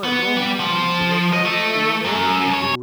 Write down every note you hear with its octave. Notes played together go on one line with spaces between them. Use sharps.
B3
G3
F3
D#5
A3
F#2
C#5